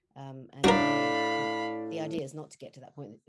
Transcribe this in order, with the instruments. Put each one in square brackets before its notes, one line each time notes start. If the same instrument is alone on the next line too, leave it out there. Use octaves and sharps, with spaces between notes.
[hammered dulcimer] A2 [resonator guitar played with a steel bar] D4 [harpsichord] F#4 A#4 [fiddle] F5 B5